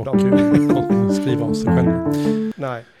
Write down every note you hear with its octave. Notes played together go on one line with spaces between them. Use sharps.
G3
D4
D3
F4
G3
D4
D3
A3
F2
E4
D3
A3